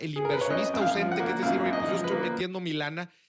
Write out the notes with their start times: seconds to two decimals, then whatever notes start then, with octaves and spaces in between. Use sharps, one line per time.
0.16 G#4
0.25 A#4
0.33 B4
0.41 C#5
0.50 F#2 D#5
0.74 F#2
0.81 F5
0.97 F3
1.12 F#5
1.20 A#3
1.42 F#2 F5
1.66 F#2
1.73 D#5
1.89 F3
2.04 B4
2.12 A#3